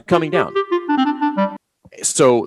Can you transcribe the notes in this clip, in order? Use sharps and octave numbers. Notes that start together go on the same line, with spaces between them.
F4
G4
G4
F4
D4
C4
D4
D4
G3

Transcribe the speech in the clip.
coming down. So